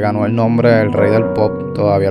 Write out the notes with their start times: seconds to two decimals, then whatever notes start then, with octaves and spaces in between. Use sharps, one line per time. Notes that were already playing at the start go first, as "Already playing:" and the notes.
Already playing: A#2
0.19 B3
0.45 D#3
0.71 B3
0.97 F#3 A#4 C#5
1.23 F#2
1.49 C#3
1.75 D#3